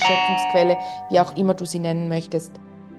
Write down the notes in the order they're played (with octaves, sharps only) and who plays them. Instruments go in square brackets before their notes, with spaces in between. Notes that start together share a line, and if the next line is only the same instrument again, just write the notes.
[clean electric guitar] F#5 A#5